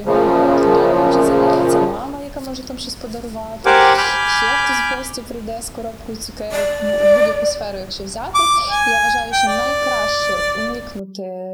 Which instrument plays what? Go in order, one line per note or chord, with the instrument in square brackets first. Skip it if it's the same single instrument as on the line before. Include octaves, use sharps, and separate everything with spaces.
[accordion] F#2 A#2 C#3 F3
[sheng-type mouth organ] G4 A#4 C5 F#5 G#5 D6
G#5 B5 D6 F6 G6
[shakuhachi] D5
[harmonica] D6
G#5
G5
D5